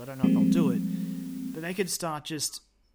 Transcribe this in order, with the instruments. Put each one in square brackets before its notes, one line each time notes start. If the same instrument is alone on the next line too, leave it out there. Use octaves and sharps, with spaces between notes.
[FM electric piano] F3 G3 G#3 A#3 C4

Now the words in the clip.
I don't know if they'll do it, but they could start just